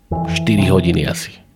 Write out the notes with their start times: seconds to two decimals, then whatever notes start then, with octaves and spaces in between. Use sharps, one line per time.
0.11 F2 E3
0.58 C3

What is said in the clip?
4 hodiny asi.